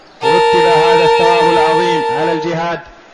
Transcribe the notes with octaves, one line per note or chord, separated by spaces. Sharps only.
A#4 A5